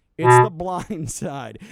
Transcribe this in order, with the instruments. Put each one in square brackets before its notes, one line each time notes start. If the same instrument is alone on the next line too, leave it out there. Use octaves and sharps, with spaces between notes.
[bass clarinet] B2